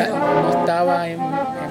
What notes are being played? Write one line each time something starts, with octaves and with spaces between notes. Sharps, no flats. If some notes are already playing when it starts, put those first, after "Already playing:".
C#4
E2 C#3 F3 D4
C#4
C4
C#4
C4
F3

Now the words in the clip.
no estaba en,